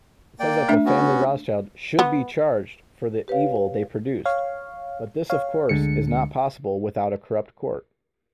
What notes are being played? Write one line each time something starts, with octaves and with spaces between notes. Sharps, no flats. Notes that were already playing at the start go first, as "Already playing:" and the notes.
A#3 D5 G5
A3 D4 E5
B3 C#4 F#4
B3
G4 B4 C#5 F5
C#5 F5
C#5 F5
D2 D3 G#3 C#7